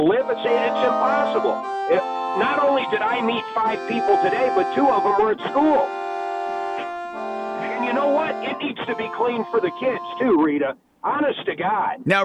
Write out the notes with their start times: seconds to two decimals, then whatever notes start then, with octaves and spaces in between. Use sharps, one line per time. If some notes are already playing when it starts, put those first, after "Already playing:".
0.18 A3 C4 D#4 A#4
0.47 D4 D5
0.76 D#4 D#5
1.04 D4 D5
1.25 G5
1.34 F4 F5
1.62 G4 G5
1.91 C4 F4 A4 A5
2.71 A5
2.78 A#4 A#5
3.07 A#4 A#5
3.36 A4 A5
3.65 C4 F4 G4 G5
5.38 A#3 D4 F4 G4 F5
7.12 A3 D4 G4
8.80 A#4
8.86 A#3 F4 A4